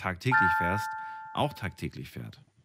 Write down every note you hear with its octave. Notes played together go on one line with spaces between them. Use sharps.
A5 F6 G6 A6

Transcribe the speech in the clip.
tagtäglich fährst, auch tagtäglich fährt.